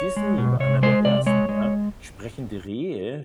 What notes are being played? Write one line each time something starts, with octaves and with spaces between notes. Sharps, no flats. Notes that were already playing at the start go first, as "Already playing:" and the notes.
Already playing: C#5
G#3
B2
C3 C#5
G#3 C5
C3 D5
G#3 C#5
G#3